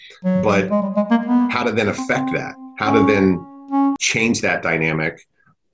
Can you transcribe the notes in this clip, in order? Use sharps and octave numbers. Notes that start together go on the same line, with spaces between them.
F#3
G#3
G3
G#3
A#3
B3
C4
C4
C#4
C#4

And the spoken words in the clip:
But how to then affect that? How to then change that dynamic